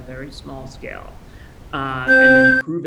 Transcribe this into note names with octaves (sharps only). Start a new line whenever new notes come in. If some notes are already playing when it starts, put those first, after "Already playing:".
C4 G6